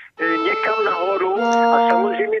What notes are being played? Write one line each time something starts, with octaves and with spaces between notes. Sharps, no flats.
A4
A#3 F5